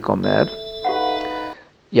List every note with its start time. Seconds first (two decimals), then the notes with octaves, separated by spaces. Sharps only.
0.24 A4 E5
0.85 D#4 G4 B4 F5 F#5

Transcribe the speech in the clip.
comer, y